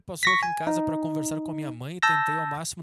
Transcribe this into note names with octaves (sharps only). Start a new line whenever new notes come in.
C#6 A#6 B6
G#5
D#4
A5 E6 G6 A#6